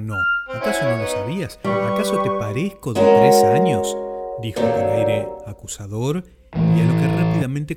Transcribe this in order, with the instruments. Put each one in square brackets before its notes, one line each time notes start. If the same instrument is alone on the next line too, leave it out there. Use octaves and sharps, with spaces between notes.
[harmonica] F6
C4
C#4 E4 F#4
C#5
B3 D#4
[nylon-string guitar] G3 [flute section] G4 B4 C#6
[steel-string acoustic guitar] G#3 C#4 F#4 A#4
A#2 D3 D#3 F#3 C4 G4
[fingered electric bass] A2 E3